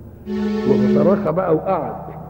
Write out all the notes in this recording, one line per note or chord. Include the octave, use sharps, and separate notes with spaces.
G#3 F#4 A4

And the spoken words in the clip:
ما هو تراخى بقى وقعد.